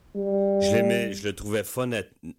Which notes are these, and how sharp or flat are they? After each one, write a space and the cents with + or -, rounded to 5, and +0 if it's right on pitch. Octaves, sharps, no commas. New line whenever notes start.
G3 +15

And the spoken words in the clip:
je l'aimais, je le trouvais fun à,